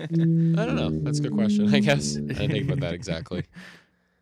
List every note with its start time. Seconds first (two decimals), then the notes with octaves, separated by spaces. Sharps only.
0.11 E3
0.65 D#2
1.02 D3
1.32 G#3
1.92 D2
2.38 C#3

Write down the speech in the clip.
I don't know. That's a good question, I guess. I didn't think about that exactly.